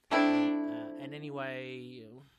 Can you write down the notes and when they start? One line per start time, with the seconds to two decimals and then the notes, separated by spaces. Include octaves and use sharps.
0.11 F3 A3 C4 D4 E4